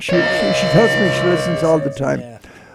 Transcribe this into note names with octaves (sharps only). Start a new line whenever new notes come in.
C#5 D#5